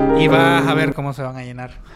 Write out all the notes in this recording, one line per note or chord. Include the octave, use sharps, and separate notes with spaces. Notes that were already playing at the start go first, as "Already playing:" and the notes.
Already playing: C#2 C#3 D#4 G4
A#4
C#3 C5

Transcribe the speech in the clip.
Y vas a ver cómo se van a llenar.